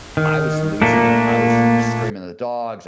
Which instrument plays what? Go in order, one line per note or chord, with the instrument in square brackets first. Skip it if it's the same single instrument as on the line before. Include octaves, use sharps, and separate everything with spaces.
[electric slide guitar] D#3
[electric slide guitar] A#2 A3 D4 [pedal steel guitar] A#3